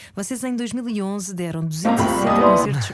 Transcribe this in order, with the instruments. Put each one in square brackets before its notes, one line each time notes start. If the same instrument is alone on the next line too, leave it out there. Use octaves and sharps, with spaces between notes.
[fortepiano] G#1 A2 [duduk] A#3 [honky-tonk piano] C5 A#5
[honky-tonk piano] C2 B5 C#6 [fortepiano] F3 [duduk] C4
[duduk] G3
[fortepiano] D#2 [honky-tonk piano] D#5 D#6
[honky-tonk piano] B3 [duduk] E4 [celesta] B4 D5 C6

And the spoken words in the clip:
Vocês em 2011 deram 260 concertos